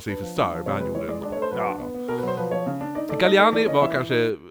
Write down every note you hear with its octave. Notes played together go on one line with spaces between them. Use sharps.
D4 B4
F3
D4
F3
C3 C#5
G#3 B4
E3 C#5
G#3 D5
D4 D5
C#5
A3
C5
F#3 B4
D4
B3
B3
B2 A#4
B4
F#3 C5
F3 B4
F3 C#5
C#3
D4
D#4 D5
A3 D5
D#4 D#5
A3 D#5
E3 D5
C#4 D#5
E3 E5
E3
D#4